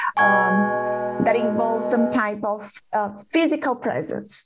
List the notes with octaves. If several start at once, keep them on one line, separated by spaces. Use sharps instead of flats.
B2 G#3 G#5 C#6 G#6